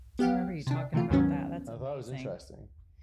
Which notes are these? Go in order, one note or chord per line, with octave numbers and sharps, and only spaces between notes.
B3 G4 F5 F#5
C3 D4
C3 E3 A3 F4
D#2 G#2 D#3 F#3 B3 C#4